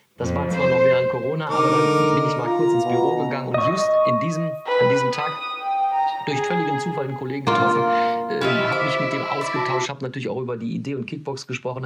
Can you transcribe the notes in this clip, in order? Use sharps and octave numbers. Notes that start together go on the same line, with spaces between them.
F2
C5
D3 D#4 A#4 D6
F4 A#5
B2
D#5 C#6
B4
D#6
G5
A#5
G#4
A#3 F4
C#4 E4 F4 G4 D#5 E5
C5 D#5 D6
D5
F#4 A5 A#6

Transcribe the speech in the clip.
das war zwar noch während Corona, aber da bin ich mal kurz ins Büro gegangen und just in diesem, an diesem Tag durch völligen Zufall einen Kollegen getroffen, äh, habe mich mit dem ausgetauscht, habe natürlich auch über die Idee und Kickbox gesprochen,